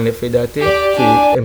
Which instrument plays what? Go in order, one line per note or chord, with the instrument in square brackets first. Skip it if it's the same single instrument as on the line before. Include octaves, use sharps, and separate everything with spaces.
[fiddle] G4 D5
D4 G#5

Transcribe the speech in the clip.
לפי דעתי, כי הם